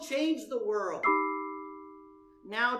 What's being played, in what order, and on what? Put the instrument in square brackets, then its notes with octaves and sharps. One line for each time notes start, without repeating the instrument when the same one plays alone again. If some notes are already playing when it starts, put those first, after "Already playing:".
[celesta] D#4 G4 B5 D6 E6 C7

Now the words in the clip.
change the world. Now